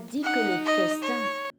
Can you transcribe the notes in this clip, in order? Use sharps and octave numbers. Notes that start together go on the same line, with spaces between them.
D#4 F#5
D#5
C#5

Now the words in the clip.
dit que le festin,